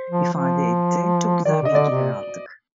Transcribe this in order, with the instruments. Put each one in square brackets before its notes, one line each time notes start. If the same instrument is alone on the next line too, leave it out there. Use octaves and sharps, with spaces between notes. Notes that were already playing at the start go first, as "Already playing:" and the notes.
Already playing: [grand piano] C5
[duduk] F3
F3
[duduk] D#3 [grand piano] D5
[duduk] C3
[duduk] D3 [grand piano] D#5
[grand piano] D5
[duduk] C3